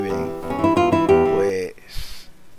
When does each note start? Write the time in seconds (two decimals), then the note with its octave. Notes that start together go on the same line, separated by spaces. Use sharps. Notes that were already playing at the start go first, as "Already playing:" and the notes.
Already playing: G4
0.10 E2
0.25 E3
0.42 E2
0.50 C#4
0.59 E3
0.64 E4
0.76 E2 F4
0.92 E3 E4
1.09 E2 G4
1.25 E3